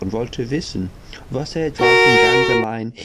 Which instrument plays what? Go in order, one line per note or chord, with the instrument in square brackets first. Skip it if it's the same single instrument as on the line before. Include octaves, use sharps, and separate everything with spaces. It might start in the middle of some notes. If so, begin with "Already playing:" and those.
[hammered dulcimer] F#4 [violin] A#4